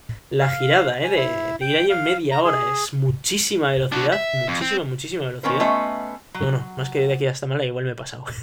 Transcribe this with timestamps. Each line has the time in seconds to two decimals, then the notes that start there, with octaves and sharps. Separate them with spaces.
0.41 F5
1.04 G#5
1.16 E4
1.61 G5
1.90 F5
2.31 A#5
2.45 G#4
3.92 D4 F#4
4.12 E5
4.48 F2
4.61 C4
5.43 D#3 B3 C#4 A#4 C5
5.60 A3 B3 C#4 F4 D#5 E5
6.34 F#3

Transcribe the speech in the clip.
la girada, ¿eh? De, de ir ahí en media hora. Es muchísima velocidad. Muchísima, muchísima velocidad. Bueno, más que de aquí hasta Málaga igual me he pasado.